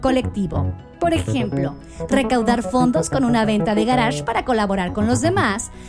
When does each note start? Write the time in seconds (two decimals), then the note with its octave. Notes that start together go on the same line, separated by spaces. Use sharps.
0.08 E3
0.24 F#2
0.56 F#2
1.04 E2
1.16 F#2
1.28 A2
1.40 B2
1.52 C#3
2.00 E3
2.12 G#3
2.24 A3
2.42 A3
2.48 G#3
2.64 F#3
2.80 E3
2.96 E3
3.12 D3
3.28 D3
3.44 D3
3.60 E3
3.77 E3
3.92 D3
4.88 F#2
5.01 F#2
5.12 G#2
5.25 A2
5.36 G#2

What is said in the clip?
colectivo. Por ejemplo, recaudar fondos con una venta de garage para colaborar con los demás